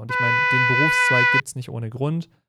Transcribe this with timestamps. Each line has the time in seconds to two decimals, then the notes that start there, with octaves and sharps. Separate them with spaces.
0.12 B4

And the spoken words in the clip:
Und ich meine, den Berufszweig gibt es nicht ohne Grund.